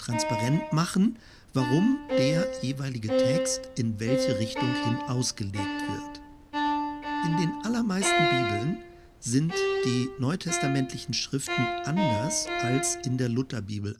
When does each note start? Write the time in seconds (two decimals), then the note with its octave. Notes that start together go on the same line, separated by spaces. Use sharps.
0.12 D#4
1.60 D4
2.09 C4
3.08 C4
4.07 C4
4.56 D4
5.56 D4
6.54 D4
7.03 D4
8.02 F4
9.50 G4
10.49 F4
11.48 F4
11.97 D#4
12.47 F4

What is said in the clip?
transparent machen, warum der jeweilige Text in welche Richtung hin ausgelegt wird. In den allermeisten Bibeln sind die neutestamentlichen Schriften anders als in der Lutherbibel